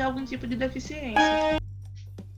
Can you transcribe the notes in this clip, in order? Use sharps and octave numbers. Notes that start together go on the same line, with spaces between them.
D#4 G#5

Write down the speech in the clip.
algum tipo de deficiência